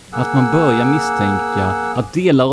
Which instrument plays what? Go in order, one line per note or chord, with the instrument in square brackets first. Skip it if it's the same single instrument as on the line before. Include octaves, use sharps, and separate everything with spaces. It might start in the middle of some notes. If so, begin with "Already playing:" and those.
[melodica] A#3 G#4 F#5 E6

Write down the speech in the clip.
att man börjar misstänka att delar